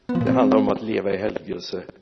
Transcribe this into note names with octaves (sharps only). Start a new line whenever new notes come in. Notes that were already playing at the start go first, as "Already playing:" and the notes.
B3
F3
A#2
C4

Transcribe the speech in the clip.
Det handlar om att leva i helgelse